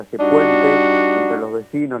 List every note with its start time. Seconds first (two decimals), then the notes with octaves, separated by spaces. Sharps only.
0.20 G3 D4 D#4 F#4